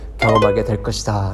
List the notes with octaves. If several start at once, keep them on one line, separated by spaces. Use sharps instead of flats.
F5
D#5
C6
B4